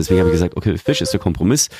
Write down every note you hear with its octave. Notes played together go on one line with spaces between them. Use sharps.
A#4
C5
C5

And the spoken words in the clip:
Deswegen habe ich gesagt, okay, Fisch ist der Kompromiss.